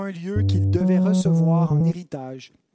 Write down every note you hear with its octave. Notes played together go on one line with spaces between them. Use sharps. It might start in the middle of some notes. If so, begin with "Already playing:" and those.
G2
F#3
E3
D3
E3